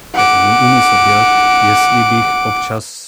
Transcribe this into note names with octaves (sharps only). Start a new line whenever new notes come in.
F#5 D6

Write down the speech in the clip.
jako můj úmysl byl, jestli bych občas